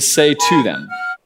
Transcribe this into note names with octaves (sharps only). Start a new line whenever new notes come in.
F#6
A#4 G#5 B5
F#6
F#5 F6